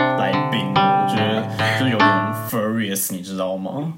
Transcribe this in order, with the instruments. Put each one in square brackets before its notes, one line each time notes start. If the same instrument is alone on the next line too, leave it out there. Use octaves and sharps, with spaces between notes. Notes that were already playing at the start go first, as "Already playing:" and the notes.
Already playing: [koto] C3 D4
D3
G3
A2
A2
A3 D4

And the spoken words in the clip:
来宾了，我觉得 就是有点 furious，你知道吗？